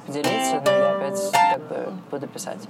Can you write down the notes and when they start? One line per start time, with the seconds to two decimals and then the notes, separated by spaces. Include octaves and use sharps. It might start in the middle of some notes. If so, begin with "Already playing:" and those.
0.24 C4 E4 G4
0.66 G3 D5
1.33 F5 G5 A5 A#5